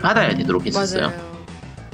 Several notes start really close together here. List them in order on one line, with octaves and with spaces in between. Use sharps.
D#3 G3 F#3 C4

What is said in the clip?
받아야 되도록 했었어요. 맞아요.